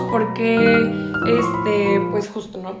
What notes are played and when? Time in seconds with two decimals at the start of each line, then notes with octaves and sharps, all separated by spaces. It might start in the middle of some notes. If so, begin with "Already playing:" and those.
Already playing: B2 F#3 A#5
0.09 B5
0.57 G2 D#3 G3 F6
0.66 F#6
0.74 F6
1.14 F6
1.22 A2 F3 E6
1.32 D#6
1.38 C#6
1.43 C6
1.54 B5
1.86 A#2 F3 B5